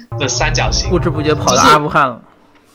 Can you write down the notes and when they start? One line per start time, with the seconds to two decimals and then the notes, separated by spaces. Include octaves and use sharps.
0.12 A#2
0.23 B2
0.41 F1
0.67 B1
0.85 A#2
0.98 C3
1.15 G2
1.44 F#3